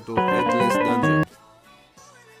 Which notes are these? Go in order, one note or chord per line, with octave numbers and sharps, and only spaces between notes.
F#3 B4
D4 C5
B4
A#3 C5
G3 B4
D4 C5
B4
B3
D#3 C#5